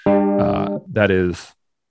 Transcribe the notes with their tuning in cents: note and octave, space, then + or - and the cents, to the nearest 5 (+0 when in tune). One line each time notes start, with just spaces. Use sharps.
G3 +40 D4 +35 G4 +0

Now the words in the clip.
Uh that is